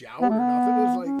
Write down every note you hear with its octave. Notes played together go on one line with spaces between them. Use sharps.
B3
A3
B3
C#4